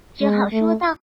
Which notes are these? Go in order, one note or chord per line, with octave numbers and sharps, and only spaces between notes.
G#3
A3